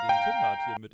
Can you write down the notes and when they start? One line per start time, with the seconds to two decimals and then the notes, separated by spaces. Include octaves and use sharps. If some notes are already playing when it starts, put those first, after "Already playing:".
Already playing: F5 A#5
0.09 G5